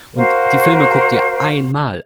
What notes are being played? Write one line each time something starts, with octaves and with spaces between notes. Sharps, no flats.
F#4 A#4 C5 F5